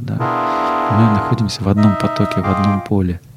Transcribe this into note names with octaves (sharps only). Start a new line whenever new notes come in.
B3 D4 E4 F4 G#4 A#4
D#4 D#5 E5
F4 G#4 D#5 F5 G5 D6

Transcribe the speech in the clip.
Да? Мы находимся в одном потоке, в одном поле.